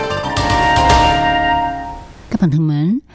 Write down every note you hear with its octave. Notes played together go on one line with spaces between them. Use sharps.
C#3 D#4 F5 G5 A#5